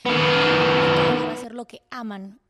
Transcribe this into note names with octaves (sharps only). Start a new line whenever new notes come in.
D#3 B3